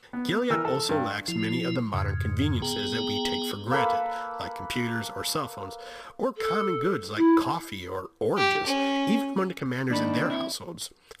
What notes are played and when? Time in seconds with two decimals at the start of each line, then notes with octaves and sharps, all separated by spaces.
0.13 B3
0.50 E3 A#4 E6
0.65 A4
0.89 G2
1.28 F3 E4
1.94 F2 G#2 C#3
2.62 B3 G#4 G5 A#5
3.71 A#3 A4 B4
6.37 A4
7.17 E4
8.38 G4
8.67 C#4
9.90 D#3 A#3 D4 B5
10.26 C4 E4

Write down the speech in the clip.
Gilead also lacks many of the modern conveniences that we take for granted, like computers or cell phones, or common goods like coffee or oranges, even among the commanders in their households.